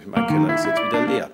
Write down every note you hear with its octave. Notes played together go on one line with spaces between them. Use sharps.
A#3
D#3
E4
E4
D5
D4
A#3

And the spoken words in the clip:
Mein Keller ist jetzt wieder leer.